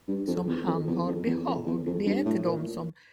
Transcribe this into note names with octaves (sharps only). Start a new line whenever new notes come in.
G2
F2
E2
F2
E2
F2
E2
F2
E2
F2
G2
A2
A#2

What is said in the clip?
som han har behag. Det är till dem som